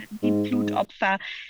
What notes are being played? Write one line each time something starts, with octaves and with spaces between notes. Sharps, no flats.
G#2
G#2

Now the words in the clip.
Die Blutopfer,